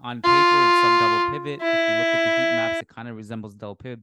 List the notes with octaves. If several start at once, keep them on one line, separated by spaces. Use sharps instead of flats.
F4
E4